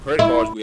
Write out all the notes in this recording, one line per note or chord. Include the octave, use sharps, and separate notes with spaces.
E4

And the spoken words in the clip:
credit cards we